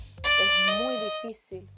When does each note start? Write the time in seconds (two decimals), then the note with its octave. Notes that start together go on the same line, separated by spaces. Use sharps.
0.24 D5
0.67 D#5